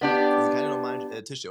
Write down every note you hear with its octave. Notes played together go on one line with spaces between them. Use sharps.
B3 D4 G4